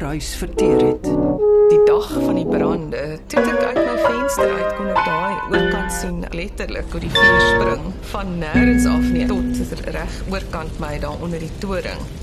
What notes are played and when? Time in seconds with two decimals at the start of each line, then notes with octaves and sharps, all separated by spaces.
0.58 B3 D#4 F#4 G#4 A4
1.04 B2 D3 F#3 C#4 D4
1.39 G#4
2.11 B2 C#4 D#4
2.46 D2 G2 B3 E4 G#4
3.36 A#3 B3 B4 C#5 G#6
3.76 E4 D5 D#5
4.04 C#5 B5 F6
4.37 G3 C5 D#5
4.96 A5 B5 C6 F#6 C#7 D#7
5.53 F3 G3 F#6 A6 F#7
7.15 A#2 A#4 C#5 A6
8.54 A#1 B3 G#6 C#7